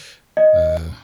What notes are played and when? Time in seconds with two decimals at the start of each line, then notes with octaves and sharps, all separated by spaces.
0.37 D#5